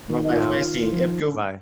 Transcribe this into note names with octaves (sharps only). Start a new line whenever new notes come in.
D#3
F4
F3